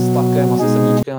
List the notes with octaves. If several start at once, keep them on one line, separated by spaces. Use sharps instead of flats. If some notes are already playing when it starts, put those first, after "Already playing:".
Already playing: B2 F#3
B2 G#3 D#4 G#4